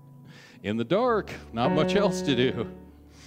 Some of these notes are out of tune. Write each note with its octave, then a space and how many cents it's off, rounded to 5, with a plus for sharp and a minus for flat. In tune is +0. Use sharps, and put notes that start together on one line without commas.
F#3 -10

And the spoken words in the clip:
In the dark, not much else to do.